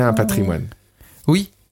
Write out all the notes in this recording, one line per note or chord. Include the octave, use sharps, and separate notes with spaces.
A3
G3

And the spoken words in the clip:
un patrimoine. Oui.